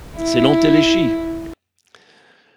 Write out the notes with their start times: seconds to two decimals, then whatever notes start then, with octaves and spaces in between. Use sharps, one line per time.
0.18 E4